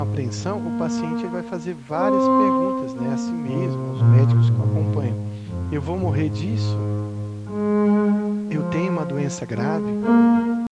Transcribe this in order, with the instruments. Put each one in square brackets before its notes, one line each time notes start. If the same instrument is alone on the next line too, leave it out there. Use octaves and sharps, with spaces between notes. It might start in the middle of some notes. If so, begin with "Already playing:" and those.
Already playing: [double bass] G#2
A#3
C4
A#3
C3
A#2
G#2
F2
G#2
G#2
G#3
F3
G#3
A#3